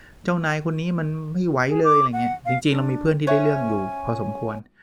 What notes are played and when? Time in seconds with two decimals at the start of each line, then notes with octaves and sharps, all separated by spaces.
1.69 G#4
1.84 D6
2.13 F#5
2.45 F5
2.68 D4
3.27 C#4 C5 C#5 E5 G#5